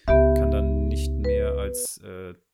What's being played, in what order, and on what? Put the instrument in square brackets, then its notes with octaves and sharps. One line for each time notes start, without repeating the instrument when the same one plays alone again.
[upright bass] C#2 D#4 [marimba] B3 G4 E5
[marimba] B4